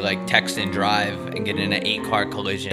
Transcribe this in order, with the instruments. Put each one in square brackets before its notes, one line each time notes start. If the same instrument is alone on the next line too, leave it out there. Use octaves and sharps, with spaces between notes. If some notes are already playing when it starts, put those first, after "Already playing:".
Already playing: [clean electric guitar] F#3
[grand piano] A#2
A#2
C#4
[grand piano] F#2 [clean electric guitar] F3
[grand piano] F#2
C4
C3
C3
A3
[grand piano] F#2 [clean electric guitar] D#3
[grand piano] C4
A3
[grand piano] C#2 [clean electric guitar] C3
[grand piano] D#4
A3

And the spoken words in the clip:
like text and drive and get in an eight car collision.